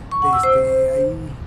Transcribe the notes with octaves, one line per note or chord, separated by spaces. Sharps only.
C#6
F#5
E6
C5